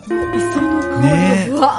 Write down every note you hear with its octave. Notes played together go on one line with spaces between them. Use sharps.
F4
F4
C#4
C#4
C#4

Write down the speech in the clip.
もう磯の香りが、ね、